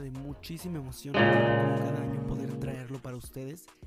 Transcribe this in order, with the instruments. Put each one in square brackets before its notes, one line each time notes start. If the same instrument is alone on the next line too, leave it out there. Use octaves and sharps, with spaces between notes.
[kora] A#2 C#3 G#3